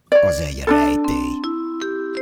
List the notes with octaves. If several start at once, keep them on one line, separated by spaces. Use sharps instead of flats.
C#5 D5
D4 D#4 A4